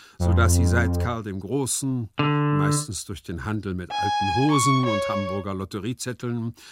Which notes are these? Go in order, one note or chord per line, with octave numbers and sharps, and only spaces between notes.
F2
D3
G#5
C#6
C#5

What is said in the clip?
so dass sie seit Karl dem Großen, meistens durch den Handel mit alten Hosen und Hamburger Lotteriezetteln,